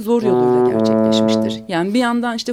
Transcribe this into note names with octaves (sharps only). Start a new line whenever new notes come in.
B2
A2